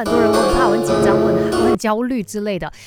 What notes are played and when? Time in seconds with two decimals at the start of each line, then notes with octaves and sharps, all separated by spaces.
0.06 G#2 E3 D4
0.33 D4 F#4 C5 C#5 G#5
0.49 D3 F4 G#5
0.88 F2 A2 C#3
1.52 G#2 F4 F#4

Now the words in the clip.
很多人我很怕，我很紧张，我很我很焦虑之类的。